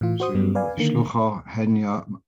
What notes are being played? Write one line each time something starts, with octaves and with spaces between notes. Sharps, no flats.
A2 E3 F4
F#4 C5 D#6
G2 G3 B3
B4 D5 F5 G#5
D3 D#3 A#3